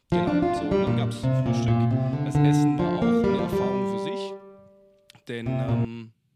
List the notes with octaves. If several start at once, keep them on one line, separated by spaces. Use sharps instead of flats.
F3
D4
F4
D4
G3
A#2
C3
A#2
A#2
C3
D3
D3
F3
A#3
G3
F3
G3
C3
A#2